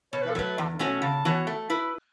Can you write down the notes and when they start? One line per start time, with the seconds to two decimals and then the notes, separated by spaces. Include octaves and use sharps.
0.13 B2 C#5
0.22 B4
0.30 A4
0.35 F#3 A3 B4
0.58 E2
0.79 B2 A3 C#4 F#4
1.02 C#3 A5
1.25 E3 B3 F#4 C#5
1.47 A3
1.70 E4 B4